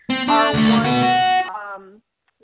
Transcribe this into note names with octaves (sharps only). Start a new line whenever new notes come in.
C4
D4
D2 A3
B3 F#4
F#4